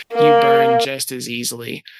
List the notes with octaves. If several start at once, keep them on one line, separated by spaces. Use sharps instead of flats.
A#3